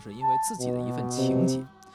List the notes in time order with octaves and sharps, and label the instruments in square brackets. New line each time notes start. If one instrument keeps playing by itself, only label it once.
[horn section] A5
B2
[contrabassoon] C3